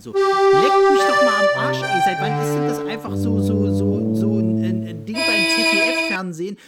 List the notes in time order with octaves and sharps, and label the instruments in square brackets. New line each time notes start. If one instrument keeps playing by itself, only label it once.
[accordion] G4
D5
C3
G5
D3
[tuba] G2
A2
[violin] E4 D#7